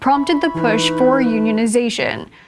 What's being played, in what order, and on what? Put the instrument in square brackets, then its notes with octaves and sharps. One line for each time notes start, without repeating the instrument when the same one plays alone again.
[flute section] E5 B5 C#6
[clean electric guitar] E3 [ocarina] D#4 [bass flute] B4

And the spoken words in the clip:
prompted the push for unionization.